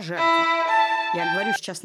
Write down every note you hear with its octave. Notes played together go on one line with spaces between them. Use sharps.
E4
A5
G5